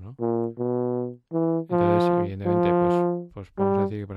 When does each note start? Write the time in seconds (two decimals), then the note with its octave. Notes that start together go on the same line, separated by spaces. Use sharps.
0.21 A#2
0.58 B2
1.33 E3
1.71 F3
2.46 F3
3.58 G3